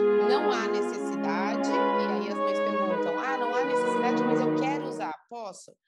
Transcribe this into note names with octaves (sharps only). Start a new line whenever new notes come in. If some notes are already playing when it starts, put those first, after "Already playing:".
Already playing: G#3 B3 F4 G#4
G#3 C#4 F4
B4
G#3 D#4 C#5
B4
D#3 F#3 A#3 D#4